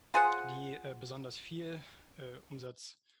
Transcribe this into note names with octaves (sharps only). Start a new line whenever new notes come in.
F4 G#4 C5 F#5